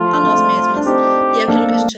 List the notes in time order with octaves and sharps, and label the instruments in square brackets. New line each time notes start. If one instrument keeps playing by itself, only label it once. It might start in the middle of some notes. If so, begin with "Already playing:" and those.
Already playing: [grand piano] F3 A3 [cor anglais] F4
[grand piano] D4
A3 C4
D4
[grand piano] C4 D#4 [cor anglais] G4
[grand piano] A#3 D4 [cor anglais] A4